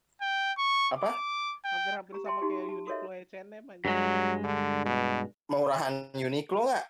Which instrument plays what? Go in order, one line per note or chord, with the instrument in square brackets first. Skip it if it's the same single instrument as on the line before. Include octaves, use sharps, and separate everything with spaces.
[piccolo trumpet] G5
C#6
D6
G5
[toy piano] G4 A#5
E5 G5 A5 C6
D#4 F#4 G4
A5
F#4 A4 A#4 C#5 D#5 E5
[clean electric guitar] G2 G#3 [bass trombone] F#3
[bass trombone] D3
B2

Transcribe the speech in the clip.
Apa? Hampir-hampir sama kayak Uniqlo H&M anjir. Murahan Uniqlo nggak?